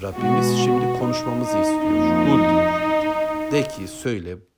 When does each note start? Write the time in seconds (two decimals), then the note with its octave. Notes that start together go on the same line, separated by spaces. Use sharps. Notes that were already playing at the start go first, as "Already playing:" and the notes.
0.16 B2 G#3 B3 F#4
0.59 F#4
1.02 D#4
1.45 D#4
1.88 F2 F3 A#3 D#4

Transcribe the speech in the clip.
Rabbimiz şimdi konuşmamızı istiyor. Kul diyor. De ki söyle